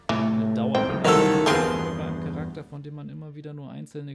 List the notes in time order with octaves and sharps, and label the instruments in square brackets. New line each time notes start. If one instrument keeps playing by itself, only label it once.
[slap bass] A2 C3 A3 [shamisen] E3
[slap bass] A1 G#2 [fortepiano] C4 [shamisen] G5
[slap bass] D1 C#3 F#3
[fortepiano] C2 F#4 E6 [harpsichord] D#3 A4
[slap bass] E2 G2 [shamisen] F3 C4 A#4 [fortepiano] B3 G#4 [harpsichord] C6